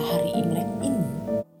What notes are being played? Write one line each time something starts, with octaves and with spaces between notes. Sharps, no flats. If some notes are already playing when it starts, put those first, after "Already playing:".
Already playing: A#1 A#4
D5
A2 G3 A#3 D4 F5
F5
A#1 E5
A2 D5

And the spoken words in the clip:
hari Imlek ini,